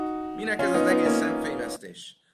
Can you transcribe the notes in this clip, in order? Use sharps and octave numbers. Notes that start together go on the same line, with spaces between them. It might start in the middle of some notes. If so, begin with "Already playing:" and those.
Already playing: D#4 F#4
C#4 F4
B3 D#4
B3 D#4
A#3 C#4